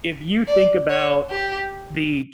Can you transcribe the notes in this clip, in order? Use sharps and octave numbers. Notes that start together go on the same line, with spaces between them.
D5
C#5
G4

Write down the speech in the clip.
if you think about the